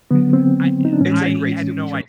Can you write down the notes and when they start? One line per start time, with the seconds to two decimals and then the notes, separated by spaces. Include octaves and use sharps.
0.11 D3 F#3 B3
0.33 C4
0.85 D#4
0.93 D4
1.00 A2 E3 G#3 C#4